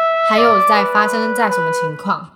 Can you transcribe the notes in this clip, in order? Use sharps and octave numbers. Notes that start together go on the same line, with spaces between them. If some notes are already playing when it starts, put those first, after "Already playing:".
Already playing: E5
D5
B4
B4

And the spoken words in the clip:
还有在发生在什么情况？